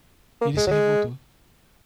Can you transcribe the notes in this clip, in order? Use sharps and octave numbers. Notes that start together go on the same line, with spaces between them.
A#3
G#3
F#3
G#3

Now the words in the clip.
ele se revoltou.